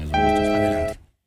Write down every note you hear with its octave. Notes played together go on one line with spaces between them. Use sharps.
G#2 E5 G5